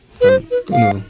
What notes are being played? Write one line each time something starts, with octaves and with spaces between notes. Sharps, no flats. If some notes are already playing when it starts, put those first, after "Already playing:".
B4
C5
B4
F5